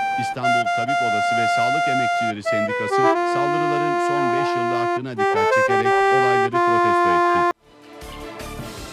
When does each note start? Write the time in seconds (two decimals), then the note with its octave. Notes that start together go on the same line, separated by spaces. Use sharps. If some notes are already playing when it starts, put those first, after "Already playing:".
Already playing: G5
0.43 F5
0.66 F5
0.88 F5
2.46 E5
2.69 B4
2.91 G4
3.03 E4
3.14 F4
5.18 G4
5.35 A4
5.51 C5
5.69 G4
5.85 G4
6.54 F4